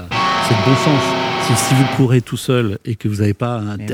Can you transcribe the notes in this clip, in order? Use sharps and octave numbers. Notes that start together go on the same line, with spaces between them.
C3 F#3